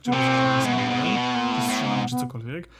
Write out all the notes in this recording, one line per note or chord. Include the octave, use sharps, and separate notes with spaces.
B3
A#2 C4
B2
A#2
A2
G#2 B3
F#2
G2
G#2
A2
B2
A#2
A2
A2
G#2
B3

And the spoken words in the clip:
Czy rozjeżdżamy ich samochodem, czy strzelamy, czy cokolwiek.